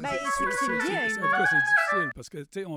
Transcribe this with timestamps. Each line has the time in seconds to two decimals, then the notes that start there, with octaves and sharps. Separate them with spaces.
0.09 E5
0.25 C#5
0.36 C#5
0.47 B4
0.58 C#5
0.69 B4
0.80 A4
1.22 C#5
1.33 F#5
1.44 G#5
1.55 G#5
1.66 G#5
1.77 E5
1.88 D5